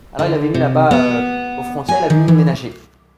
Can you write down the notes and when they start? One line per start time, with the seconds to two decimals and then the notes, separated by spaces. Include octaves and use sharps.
0.19 D3
0.54 C3
0.91 B3
1.89 G#5
2.10 D#3
2.28 E3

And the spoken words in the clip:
Alors il avait mis là-bas euh, aux frontières, il avait mis Ménaché.